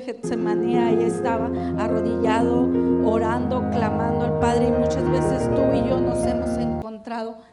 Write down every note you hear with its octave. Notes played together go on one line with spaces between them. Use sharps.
F3 G#4
F3
G#2
F3 G#4
F3 G#4
F3 G#4
F2 C5
F3
F3 F5
F3 D#5
F3 C5
F2 A#4
F2 G#4
F3
F2
F3 A#4
F3
D#5
F2
D#3
G#2
G#2
D#3 F5
D#3
D#3
D#3
D#2
D#3
C5
D#3 D#5
D#3
F4
D#3
C2 G#4
A#2 A#4
D#5
A#2 C5
C2 F5
F3
F3
D#2 F5
D#2
D#3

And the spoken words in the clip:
Getsemaní ahí estaba arrodillado, orando, clamando al Padre y muchas veces tú y yo nos hemos encontrado